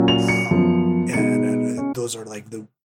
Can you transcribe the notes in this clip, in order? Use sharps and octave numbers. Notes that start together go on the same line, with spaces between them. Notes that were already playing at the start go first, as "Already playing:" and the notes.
Already playing: A#2 F#3 C#4
F7
C#7
F#2 F3 B3
B2 G#3 B3 D#4 C#7
C#4